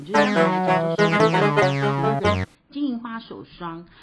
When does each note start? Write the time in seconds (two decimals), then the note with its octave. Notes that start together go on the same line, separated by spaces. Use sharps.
0.15 D3 G#3
0.36 E3 F#3
0.67 E3 F#3
0.99 E3 G#3
1.12 G#3
1.20 E3 A3
1.34 F#3
1.40 D3 G#3
1.57 G#3
1.62 C#3 F#3
1.83 G#3
2.04 A3
2.24 F#2 G#3